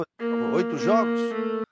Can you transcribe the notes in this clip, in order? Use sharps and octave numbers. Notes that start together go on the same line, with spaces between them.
A#3
A#3
A3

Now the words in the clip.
Aí, oito jogos,